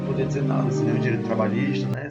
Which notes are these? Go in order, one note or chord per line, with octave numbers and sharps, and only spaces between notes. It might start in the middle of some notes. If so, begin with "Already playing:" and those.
Already playing: D#2 D3 F#3 C4 D#4
D3 G3 C4 G4
D3 A3 D#4 G4
A2 G3 A#3 F#4
C3 G3 D4 G4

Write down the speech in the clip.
poder dizer nada, sem nenhum direito trabalhista, né?